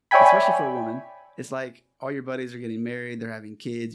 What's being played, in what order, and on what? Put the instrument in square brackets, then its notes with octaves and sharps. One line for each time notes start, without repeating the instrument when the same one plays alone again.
[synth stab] C#5 D5 E5 G5 G#5 B5